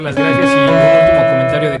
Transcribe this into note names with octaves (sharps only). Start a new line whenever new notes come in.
C#4
C#4
E3